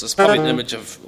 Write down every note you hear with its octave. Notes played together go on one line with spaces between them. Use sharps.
G3
G#3
D#3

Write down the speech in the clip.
It's probably an image of